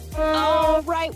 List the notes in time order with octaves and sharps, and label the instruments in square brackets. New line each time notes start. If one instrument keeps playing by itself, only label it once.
[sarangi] D#4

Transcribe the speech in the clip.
All right.